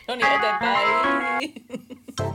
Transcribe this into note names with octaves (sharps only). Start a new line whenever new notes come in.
C#4 G4 G#4 C#5
F#4 G#4
A#3 B4
E4 A#4 C5 E5 C6
C#4 E4 F4 C#5 C#6
F#4 A#4 F5 G#5 C#6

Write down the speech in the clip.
No niin, eteenpäin.